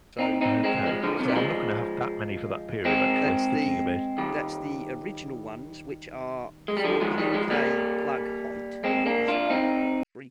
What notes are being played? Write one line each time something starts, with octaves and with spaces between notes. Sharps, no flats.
C4 D#4
C4 D#4
G#3 C4
F3 G#3
D3 F3
C3 D#3
G3
F3 G#3
G#3 C4
D#3 G3
G#3
G3
D3 F3
F3 G#3
D#3 G3
F3 G#3
G3 A#3
G#3 C4
A#3 D4
D4 F4
C4 D#4